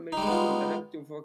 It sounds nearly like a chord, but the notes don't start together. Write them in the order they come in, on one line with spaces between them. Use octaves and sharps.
D#4 G3 G#3 B3 F4